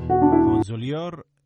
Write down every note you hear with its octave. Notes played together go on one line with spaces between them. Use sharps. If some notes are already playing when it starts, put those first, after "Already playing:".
Already playing: E2 B2
F#4
D4
E4